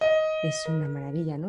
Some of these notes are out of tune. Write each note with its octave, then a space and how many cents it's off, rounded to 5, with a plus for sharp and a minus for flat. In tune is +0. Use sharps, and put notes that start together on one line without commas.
D#5 +10
A#4 +40